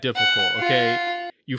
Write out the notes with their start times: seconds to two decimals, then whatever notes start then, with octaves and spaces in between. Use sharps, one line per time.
0.16 F#5
0.59 F4